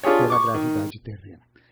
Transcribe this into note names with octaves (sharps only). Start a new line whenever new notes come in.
D4 F4 G4 G#4 C#5
C#6 D6
D#3